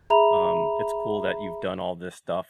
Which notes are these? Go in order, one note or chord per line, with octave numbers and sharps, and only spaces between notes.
G#4 E5 A#5 B5 F7